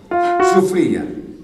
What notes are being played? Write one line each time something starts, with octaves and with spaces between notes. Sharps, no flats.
F4
F#4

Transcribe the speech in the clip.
sufría.